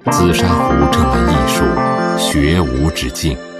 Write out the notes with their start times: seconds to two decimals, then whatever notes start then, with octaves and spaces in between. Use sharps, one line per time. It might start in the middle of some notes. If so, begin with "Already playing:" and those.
0.07 C3 A#3 D4
0.18 A#3
0.29 F3 A#3
0.39 A#3
0.49 C3 A#3
0.60 C4
0.70 F3 A#3
0.81 C4
0.91 C3 A#3
1.02 C4
1.13 F3 A#3
1.28 D4
1.34 C3 A3 C4
1.55 F3
1.76 C3 A3 C4
1.98 F3